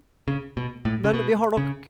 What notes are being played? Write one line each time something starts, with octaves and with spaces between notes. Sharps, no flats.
C#3
B2
A2
C#3
B2
C#3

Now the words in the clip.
Men vi har nok